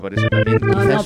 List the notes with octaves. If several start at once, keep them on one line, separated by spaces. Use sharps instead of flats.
A2 D5
A2 C5
A2 A4
A2 G4
A2 G4